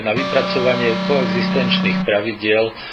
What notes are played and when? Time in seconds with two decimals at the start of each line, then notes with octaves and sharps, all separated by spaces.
0.17 F#3 D5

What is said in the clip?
na vypracovanie koexistenčných pravidiel